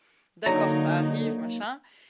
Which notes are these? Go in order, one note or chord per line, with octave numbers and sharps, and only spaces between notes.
D3 F#3 A#3 D#4 C#5 A#5